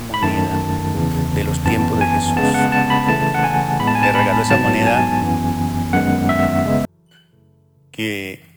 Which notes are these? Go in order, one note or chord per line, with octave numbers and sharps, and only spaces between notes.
B5
F#2 D#3 A3 A5
E2 C#3 E3
F#2 E3 B3 A5
G#5
C#3 G#3 B3 A5
F#5
A5
B5
C#3 E3 A3 A5
F#5
G#5
A2 G#3 B3 B5
A5
G#5
A5
B5
G#2 F#3 B3 A5
G#5
F#2 E3 B3
F#2 D#3 G#3 B3 F#5
E5
C#3 G#3 B3